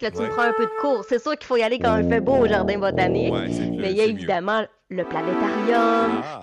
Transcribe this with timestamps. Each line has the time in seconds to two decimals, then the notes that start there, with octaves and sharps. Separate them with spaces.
0.14 A4
1.80 F2
2.25 D#1
2.88 E1
3.42 A#1
4.92 B3 C#4 E4 G4 A4